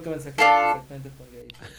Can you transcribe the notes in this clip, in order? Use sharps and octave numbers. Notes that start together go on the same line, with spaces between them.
D4 F4 A4